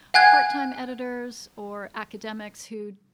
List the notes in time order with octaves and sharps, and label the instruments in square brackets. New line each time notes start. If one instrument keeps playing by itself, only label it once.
[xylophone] F#5 G#5 F#6 G#6